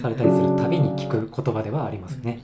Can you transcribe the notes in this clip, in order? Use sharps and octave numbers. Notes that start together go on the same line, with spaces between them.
C#3 F#3 A3 D4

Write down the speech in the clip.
されたりするたびに聞く言葉ではありますね。